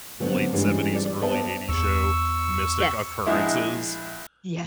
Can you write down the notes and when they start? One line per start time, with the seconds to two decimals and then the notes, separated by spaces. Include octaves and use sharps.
0.20 D3 F#3 A3 B3 C4
0.52 G2 E3 G3 G#3 C#4 D4
0.91 G3 D5
1.22 B3 B4 C5 D5 E5 A5
1.69 E2 C#6 E6
3.26 A#1 G#3 E4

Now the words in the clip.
late seventies, early eighties show Mystic Yes. Occurrences. yes.